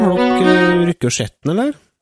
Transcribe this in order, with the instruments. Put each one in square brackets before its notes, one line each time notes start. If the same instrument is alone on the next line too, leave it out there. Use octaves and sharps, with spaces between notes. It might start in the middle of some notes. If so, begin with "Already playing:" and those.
Already playing: [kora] F#3
[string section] B3
[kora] F#4
[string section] D#4
[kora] B3